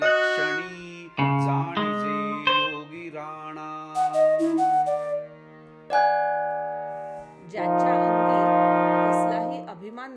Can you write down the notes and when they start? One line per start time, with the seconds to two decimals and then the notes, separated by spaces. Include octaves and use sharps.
0.02 F#4 D#5 F#6
1.19 C#3
1.77 G#3
2.47 C5
3.95 F#5
4.14 D#5
4.39 E4
4.58 F#5
4.86 D5
5.90 D5 F#5 G#5 F#6
7.56 A#2 F3 D#4 F4